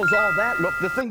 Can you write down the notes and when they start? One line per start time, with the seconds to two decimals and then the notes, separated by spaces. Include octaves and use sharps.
0.03 F6
0.08 E7
0.13 B6
0.19 D#6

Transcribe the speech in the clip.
as all that looked, the thing